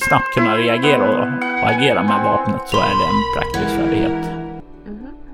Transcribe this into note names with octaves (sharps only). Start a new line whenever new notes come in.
C5
E4
B3
F#5
G#5
C4
B1 A#4 B5 C6 F7
E3 G#3 E4 A#4 F#5 G#6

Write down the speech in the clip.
snabbt kunna reagera och, agera med vapnet så är det en praktisk färdighet. Mhm.